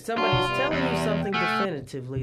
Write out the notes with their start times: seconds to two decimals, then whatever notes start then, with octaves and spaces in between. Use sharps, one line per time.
0.18 F#3 D4 F4 F#4
0.48 C3 G3 B3
0.72 E2
1.21 D2 G5
1.34 A3 F#5 G#5 F6